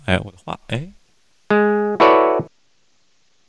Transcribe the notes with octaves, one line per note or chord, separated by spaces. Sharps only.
G#3
E4 F#4 A4 B4 C#5 D5